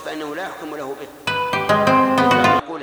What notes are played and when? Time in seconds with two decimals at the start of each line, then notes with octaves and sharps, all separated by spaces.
1.27 B4
1.53 G4
1.69 G#3
1.87 C4
2.18 B3
2.31 F#4
2.44 F4